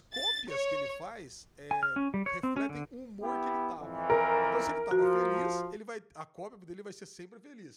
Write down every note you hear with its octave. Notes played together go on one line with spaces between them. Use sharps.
A6
C#5
G#5
F6
C#4
G3
C#5
C4
C#4
D3
B3 E4 G4
F2 E3
A#4
F3 F#4